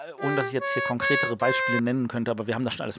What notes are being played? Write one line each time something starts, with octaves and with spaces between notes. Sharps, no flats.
G4
C#5
C#5
C5